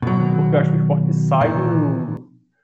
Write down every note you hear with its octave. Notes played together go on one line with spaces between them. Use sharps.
B2 F#3
D#3
A#2 D#3 E3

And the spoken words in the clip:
porque eu acho que o esporte sai do.